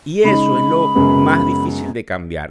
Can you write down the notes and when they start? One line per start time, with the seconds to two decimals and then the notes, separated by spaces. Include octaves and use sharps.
0.24 C#3 G#3 D#4 B5
0.95 F#2 C#3 G#3 B3